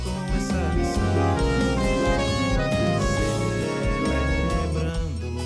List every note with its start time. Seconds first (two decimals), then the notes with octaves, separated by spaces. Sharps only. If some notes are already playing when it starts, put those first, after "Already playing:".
0.14 C#3 G4
0.34 G3 C4
0.55 F3 G4
0.76 A#3 C#4 F4
0.95 G#3 G4
1.15 C#4 F4 G#4
1.36 C#3 A#4
1.56 G#3 C4
1.77 G3 C5
1.96 C#4 F4 G#4
2.17 A#2 C#5
2.38 F3 C4
2.58 C#3 D#5
2.78 G3 A#3 F4
2.98 G#3 C#5
3.19 D#4 G#4
3.38 F3 C#5
3.59 A#3 D#4 A#4
3.79 G#3 C#5
3.99 C4 D#4 A#4
4.21 C3
4.40 F3 A#3 F4
4.60 D#3